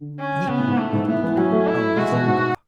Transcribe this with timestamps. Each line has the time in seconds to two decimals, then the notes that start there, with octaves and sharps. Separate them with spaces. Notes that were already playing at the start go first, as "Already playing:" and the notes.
Already playing: D3
0.20 C#4
0.48 C#3 B3
0.59 A2
0.68 G#2
0.78 A2 A3
0.93 G#2
1.08 A2 B3
1.23 E3
1.37 F#3 C#4
1.52 A3
1.67 E4
1.96 G#3 F#4
2.12 B2
2.27 G#2